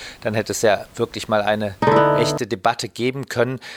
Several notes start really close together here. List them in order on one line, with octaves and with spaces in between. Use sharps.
D#4 D3 E4 B3